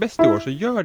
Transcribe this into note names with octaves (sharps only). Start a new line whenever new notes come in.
E4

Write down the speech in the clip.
bäst i år så gör